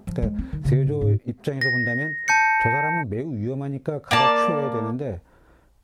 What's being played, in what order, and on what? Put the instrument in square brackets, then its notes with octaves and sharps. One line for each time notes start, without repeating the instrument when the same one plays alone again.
[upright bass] F3
G#3
C4
D#3
C#3
G#2
G#2
[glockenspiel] A#6
A5 G6 C#7
[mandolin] A#3 D5 A5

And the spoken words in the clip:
그러니까 세조 입장에서 본다면 저 사람은 매우 위험하니까 갈아치워야 되는데